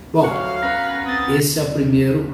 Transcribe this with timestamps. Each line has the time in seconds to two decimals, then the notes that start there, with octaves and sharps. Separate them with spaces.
0.24 D2 F#3 F#4 F5
0.62 B3 C#4 B4 A#5
1.05 C4 D#6 A6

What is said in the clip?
Bom, esse é o primeiro,